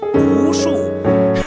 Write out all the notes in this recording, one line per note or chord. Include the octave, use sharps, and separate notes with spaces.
G#4
F#2 D#3 G#3 C#4 A4
C#5
A2 F#3 C#4 C#5